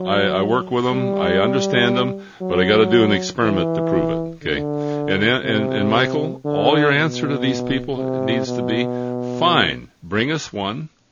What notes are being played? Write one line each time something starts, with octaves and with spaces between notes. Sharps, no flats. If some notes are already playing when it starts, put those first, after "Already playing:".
Already playing: F#3
G3
F#3
E3
D3
C3
D3
B2
C3
B2